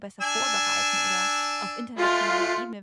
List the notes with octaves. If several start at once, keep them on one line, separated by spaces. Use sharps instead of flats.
D4 G#5 E6
G#3 A3 F4